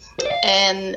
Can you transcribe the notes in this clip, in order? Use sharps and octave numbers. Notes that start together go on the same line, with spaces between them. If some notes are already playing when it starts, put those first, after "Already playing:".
C5
D5
F5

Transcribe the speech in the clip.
En